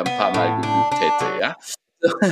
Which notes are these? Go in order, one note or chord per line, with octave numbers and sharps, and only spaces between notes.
B3
A2
D4
D4
F#3